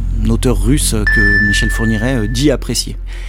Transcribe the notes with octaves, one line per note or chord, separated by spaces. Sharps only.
A6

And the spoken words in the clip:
un auteur russe que Michel Fourniret dit apprécier.